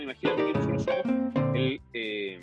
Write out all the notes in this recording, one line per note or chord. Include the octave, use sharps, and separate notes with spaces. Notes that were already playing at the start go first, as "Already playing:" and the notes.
D4 G#4 A4 B4 C5
D#4 G4 A#4 D5
F2 A2 C#3 G#3
C5 C#5 F#5 G5
A#3 C4
A#2 D3 C4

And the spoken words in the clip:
Imagínate que nosotros somos el